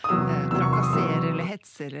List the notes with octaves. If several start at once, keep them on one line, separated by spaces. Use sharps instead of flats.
D#6
E2 C3 F#3 E6
E2 C3 F#3 E6
C#6
C6
D#6
E2 C3 F#3 E6